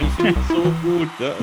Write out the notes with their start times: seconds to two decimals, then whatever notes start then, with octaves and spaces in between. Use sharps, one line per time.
0.03 C2
0.20 F4
0.36 C2
0.50 E4
0.65 E3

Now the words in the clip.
Ich finde es so gut.